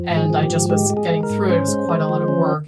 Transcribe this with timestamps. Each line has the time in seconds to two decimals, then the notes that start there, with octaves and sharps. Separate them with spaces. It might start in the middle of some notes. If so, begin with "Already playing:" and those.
Already playing: F3
0.10 G#2
0.17 G#4
0.30 F3
0.43 G4
0.50 G#2
0.70 G#3 G4
0.90 G#3
0.97 G#4
1.10 G#3
1.23 A#4
1.30 G#2
1.49 C#4 C5
1.68 G#3
1.89 G#3
2.09 F3
2.28 C#4